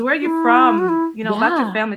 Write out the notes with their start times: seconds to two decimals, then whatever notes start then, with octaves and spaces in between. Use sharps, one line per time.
0.22 F#4
0.26 E4
0.79 F#4
0.89 E4